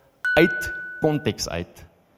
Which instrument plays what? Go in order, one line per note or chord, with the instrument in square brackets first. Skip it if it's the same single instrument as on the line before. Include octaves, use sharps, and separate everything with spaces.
[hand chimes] F#6